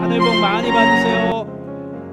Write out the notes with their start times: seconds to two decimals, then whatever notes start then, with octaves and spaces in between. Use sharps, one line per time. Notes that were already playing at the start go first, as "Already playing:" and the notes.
Already playing: F3 C4
0.20 C6
0.66 F#3 A#3 C#4 A#5